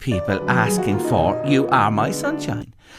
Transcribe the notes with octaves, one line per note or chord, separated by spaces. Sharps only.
G#1 D5
B4
F#2 D3 F#3
B4
D#2 G#4
F#4
D#3 A#3 F4
D#4
F1 D#4
F2 F3 B3
D2
D3 G#3 B3
D2 D4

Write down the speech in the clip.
people asking for You Are My Sunshine.